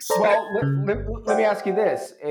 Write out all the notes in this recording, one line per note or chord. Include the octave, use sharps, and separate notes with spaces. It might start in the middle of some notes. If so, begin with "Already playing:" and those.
A4 C5 D5 A#5
A5 G#6
C#3
G1
C5 D5 E5 F#5 G5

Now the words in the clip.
well, let, let, let, me ask you this: